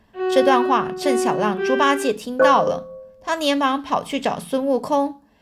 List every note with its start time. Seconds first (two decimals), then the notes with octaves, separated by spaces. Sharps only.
0.15 F#4
1.00 F#4
1.56 G4
2.39 C5 D#5 C#6